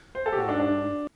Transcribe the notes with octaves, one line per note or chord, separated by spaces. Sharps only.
C5
A4
G4
F#4
D4
D4